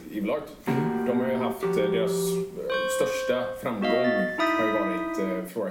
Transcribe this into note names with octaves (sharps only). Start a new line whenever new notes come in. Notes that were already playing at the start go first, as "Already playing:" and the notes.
A2 A#3 F#4 G4
F3 F#4 G4
C5 C#6 G6
B3 F#4 D#5 F5 B6
A6
D#4 E4 E5 D#6 G6 B6